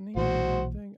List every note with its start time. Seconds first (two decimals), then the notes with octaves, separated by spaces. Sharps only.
0.16 B1 A#2 E3 F#4 C5 F#5